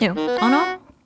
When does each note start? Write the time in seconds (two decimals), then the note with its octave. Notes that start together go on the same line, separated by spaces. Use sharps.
0.17 D#3
0.27 B3
0.38 F#4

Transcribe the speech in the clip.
Jo, ono,